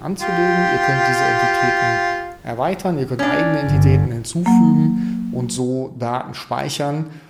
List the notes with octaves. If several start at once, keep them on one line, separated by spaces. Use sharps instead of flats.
F4 G4
C#4 D4
G1 D3
F#3 A#3